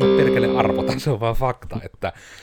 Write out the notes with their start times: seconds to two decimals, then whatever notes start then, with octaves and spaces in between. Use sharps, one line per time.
0.01 C2